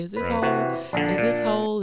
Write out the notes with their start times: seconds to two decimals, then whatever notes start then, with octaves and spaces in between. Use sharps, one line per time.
0.17 B4
0.42 C3 E3 F#4
0.93 A#1 D3 D4
1.18 A#2